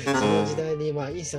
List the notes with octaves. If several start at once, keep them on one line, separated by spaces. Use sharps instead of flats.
C#3
C3
G#2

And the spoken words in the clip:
その時代に、まあ、